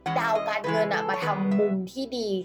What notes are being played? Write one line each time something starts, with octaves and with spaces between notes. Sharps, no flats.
E3 G#3 C#4 F#5
E5
D#5
C#3 E3 G#3 B4
A4
C#5
D#3 G#3 B3 B4
E5